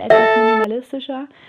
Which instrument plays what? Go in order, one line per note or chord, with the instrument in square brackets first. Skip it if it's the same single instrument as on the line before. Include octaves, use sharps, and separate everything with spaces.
[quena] A4 [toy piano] E5